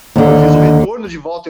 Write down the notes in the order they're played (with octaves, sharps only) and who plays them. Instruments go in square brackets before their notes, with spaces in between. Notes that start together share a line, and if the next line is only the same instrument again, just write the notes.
[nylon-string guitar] D#2 D3